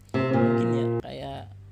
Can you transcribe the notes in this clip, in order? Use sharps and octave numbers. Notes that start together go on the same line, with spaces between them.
C3
A#2